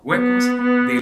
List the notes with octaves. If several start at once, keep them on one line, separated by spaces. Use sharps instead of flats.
B3
B3